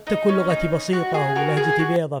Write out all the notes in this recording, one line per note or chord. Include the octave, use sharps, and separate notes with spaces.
D#4
C#4
D#4
F#4
G#4
F#4 A#4
G#4
F#4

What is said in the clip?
تكون لغتي بسيطة ولهجتي بيضة